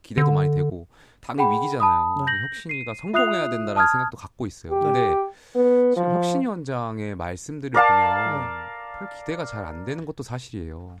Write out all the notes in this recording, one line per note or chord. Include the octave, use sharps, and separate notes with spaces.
D3
G#4 F#5 G5 B5
A5 B5 D#6
G6 A#6 F#7
C7 D#7
F4 E5 D#6 F#6 C7 F7
A5 D#6 F6 G#6
G4
B3
F3
A#4 D5 F5 A5